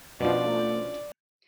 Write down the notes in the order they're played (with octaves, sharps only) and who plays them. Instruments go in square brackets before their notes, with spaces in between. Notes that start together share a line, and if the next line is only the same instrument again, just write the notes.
[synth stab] B2 F3 [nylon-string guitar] C#4 D4 F4 [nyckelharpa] D5